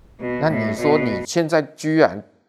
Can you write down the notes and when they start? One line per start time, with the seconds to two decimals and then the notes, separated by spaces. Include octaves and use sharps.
0.19 B2
0.48 A2
0.78 B2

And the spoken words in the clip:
那你说你现在居然